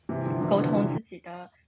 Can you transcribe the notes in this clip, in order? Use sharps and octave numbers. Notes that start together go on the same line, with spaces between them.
C3 E3
D3 F3
C3 E3
B2 D3
C3 E3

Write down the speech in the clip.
沟通自己的